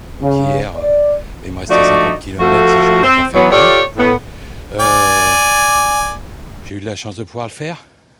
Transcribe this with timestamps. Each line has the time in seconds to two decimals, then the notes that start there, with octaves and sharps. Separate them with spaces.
0.21 C#3
0.75 D5
1.70 F3 A3 D4 D#4 F#4 D5
2.40 F3 A3 F#4
3.03 C4
3.34 E3 F#3 B3
3.52 F4 G4 A4 C#5 D5
3.97 A2 B3
4.80 D5 G#5